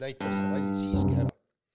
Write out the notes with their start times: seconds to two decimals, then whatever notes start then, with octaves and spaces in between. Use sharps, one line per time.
0.20 G2
0.93 F#2 C3